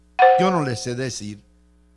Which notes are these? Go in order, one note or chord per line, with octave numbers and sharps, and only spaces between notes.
C5 F#5